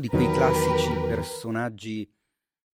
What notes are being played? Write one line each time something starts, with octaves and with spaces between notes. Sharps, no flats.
E2 D#3 F#3 G4 A#4 B4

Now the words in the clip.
di quei classici personaggi